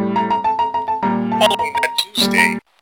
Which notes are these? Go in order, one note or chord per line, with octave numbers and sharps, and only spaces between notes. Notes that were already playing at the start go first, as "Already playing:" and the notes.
Already playing: A2 G3
A#5
A#5
A5
A#5
A#5
A5
A#2 G3 A#5
A5
A#5
A#5
A#5
A#2 G3
A#5